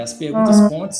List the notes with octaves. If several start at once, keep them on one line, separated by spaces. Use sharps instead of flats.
A3
G#3